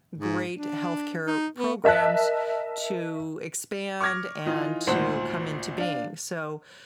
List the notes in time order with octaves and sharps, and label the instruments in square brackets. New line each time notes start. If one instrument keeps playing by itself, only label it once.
[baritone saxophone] G#2
D4
D#4
B3
[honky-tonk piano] A#4 D#5 E5 A5 F#6
[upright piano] C#6 D6 F6 G#6 A#6
E3 D#4 F4
G#1 D2 A#2 C5 F#5
D4 F5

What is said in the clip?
great healthcare programs to expand and to come into being. So,